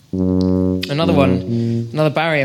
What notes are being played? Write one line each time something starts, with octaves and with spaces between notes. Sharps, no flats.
F#2
F#2
A#2